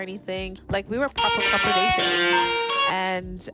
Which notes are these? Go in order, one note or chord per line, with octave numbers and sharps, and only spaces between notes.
A#4
G3
F#4
F3
A#4
C#5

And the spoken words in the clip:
anything. Like we were proper, proper dating. And